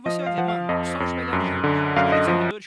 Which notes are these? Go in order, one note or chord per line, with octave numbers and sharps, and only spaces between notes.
F3 D#5
F5
F3 F#5
F5
F2 D#5
F2
F#2
D3
F#2 F5
D#5
F3 D#5